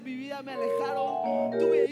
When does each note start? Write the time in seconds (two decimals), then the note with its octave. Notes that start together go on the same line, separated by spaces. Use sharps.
0.55 A#4 C#5 C6
0.86 G5
1.07 E5 F#5 G#5
1.24 A#3 C#5 D#5
1.52 F4 G4 A#4